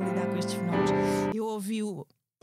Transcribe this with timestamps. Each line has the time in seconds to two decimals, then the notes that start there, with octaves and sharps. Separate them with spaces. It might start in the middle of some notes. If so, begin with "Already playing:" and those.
Already playing: A2 G3 C4 F4
0.72 E2 C3 G3 D4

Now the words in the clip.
lidar com estes fenómenos. Eu ouvi o,